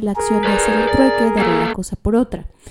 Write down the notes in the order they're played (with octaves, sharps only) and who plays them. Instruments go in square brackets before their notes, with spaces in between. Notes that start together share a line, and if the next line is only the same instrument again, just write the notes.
[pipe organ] G#4 A#4
[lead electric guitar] B4 D5
D5
A#3 A4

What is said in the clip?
la acción de hacer un trueque, dar una cosa por otra.